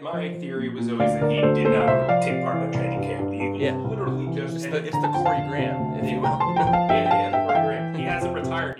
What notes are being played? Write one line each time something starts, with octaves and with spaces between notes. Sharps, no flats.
F3
F3
A#2
A#2
D2 D5 F5
D3 A#4 D5
D5
D2 A4 C5
A#2 A4 C5
F5
C2 C5 E5
F3 D5 F5
C3
E3
C2
G2
G2
G2
C3
C2
C3
E3
E3
E3
D3 A#5
A5
F2 G5
F5 A5
D3
C3
D2
D2
C2 G5 A#5
A5 C6
F3
G5 A#5
F3 G5
F5 A5
G2 E5 G5
G5
G2 F5 A5
G2 E5 G5
F5
E3 E5 G5
E3
C3
F2
C3